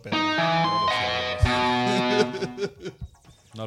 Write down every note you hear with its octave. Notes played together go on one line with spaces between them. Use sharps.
D#4
E3
C6
D#5 F#5
B2